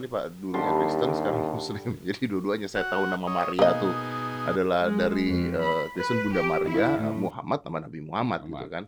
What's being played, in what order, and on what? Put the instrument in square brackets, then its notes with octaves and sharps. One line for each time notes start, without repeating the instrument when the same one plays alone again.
[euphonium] D#2 [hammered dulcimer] D3 G3 C6
[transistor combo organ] F#4 F#5
C#5 D#5
[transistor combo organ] B2 D#4 G#4 [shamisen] A#3 D#5
[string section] G#3
F2
B5
B4
G4
E4
A2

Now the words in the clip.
nih Pak, dulunya Kristen sekarang Muslim. Jadi dua-duanya saya tahu nama Maria tuh adalah dari eh, Kristen Bunda Maria, Maria. Muhammad nama Nabi Muhammad, gitu Muhammad, kan.